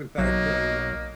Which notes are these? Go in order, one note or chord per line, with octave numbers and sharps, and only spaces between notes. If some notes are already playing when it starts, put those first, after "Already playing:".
B1 F#3 A#3 D#5